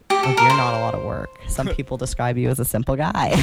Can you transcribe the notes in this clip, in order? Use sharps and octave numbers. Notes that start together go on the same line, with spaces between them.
G4
A4
A#4
C5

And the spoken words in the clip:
like you're not a lot of work some people describe you as a simple guy